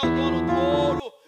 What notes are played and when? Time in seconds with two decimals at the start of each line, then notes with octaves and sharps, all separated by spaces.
0.03 E2 E4
0.26 F3
0.48 E2 F4
0.72 D3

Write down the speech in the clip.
o dono do ouro